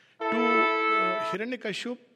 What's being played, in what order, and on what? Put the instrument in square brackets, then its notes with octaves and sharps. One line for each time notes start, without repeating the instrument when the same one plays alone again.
[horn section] E4 A4